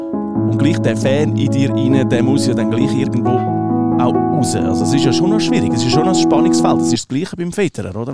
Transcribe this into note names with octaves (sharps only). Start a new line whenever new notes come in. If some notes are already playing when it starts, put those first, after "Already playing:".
Already playing: C#4 E4
G#3
A2
C#4
E4
G#3
A2
C#4
E4
G#3
A2
C#4
E4
G#3
A2
F#4
E3
B3
E3
F#4
E3
B3
E3
F#4
E3
B3
E3
F#4
E3
B3
E3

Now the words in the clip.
Und gleich der Fan in dir rein, der muss ja dann gleich irgendwo auch raus. Also es ist ja schon noch schwierig, es ist schon noch ein Spannungsfeld. Das ist das Gleiche beim Federer, oder?